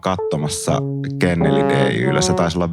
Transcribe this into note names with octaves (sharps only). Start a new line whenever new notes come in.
A4
C#3
C#3 G3
F#3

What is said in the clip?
katsomassa Kenneli DJyllä, se taisi olla